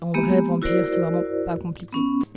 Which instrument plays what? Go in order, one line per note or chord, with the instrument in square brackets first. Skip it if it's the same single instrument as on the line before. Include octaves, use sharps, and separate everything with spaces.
[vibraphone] G#3 A#3 B3 G4
E4 F#4 A#4 C5 D5
B3 C#4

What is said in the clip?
En vrai, vampire, c'est vraiment pas compliqué.